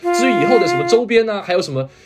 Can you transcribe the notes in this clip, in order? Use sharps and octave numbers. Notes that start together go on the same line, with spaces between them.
F4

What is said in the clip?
至于以后的什么周边呢、还有什么